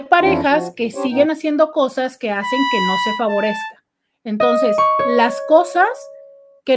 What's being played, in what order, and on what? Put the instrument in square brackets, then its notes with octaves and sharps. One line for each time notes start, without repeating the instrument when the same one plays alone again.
[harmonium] F2 E3 C#4 D4 E4 F4
F3 F#4
A#2
C#4 D4 G4 C5 C#5
A#2 B3 D#4 G5
[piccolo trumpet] B5
A5
[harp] D#5
C#6
C#5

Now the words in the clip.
parejas que siguen haciendo cosas que hacen que no se favorezca. Entonces, las cosas que